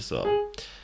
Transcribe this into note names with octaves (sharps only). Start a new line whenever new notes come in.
G#4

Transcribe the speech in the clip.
så